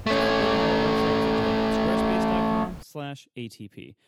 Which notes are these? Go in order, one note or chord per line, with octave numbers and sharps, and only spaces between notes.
A3 C#4